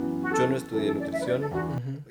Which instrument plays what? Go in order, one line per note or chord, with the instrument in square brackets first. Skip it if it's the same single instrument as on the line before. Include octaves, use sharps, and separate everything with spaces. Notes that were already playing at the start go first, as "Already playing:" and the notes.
Already playing: [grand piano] F#2 E3 B3
[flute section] F#4
A4
[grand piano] F#2 E3 A3 [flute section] A4
[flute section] A4
D5
E5
B4
D5
A4
[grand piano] E2 E3 D4 [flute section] F#4